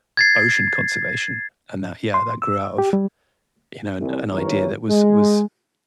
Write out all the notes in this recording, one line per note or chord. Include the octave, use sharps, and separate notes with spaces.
G#6 A6 C7
C6
E6
G4
G3
C2
G1 D#3 E3 A#4 C#5
G#3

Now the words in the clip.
ocean conservation. And that, yeah, that grew out of, you know, an, an idea that was was